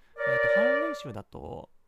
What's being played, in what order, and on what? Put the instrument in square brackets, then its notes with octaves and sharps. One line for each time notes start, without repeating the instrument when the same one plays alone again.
[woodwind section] A#4 C#5 D5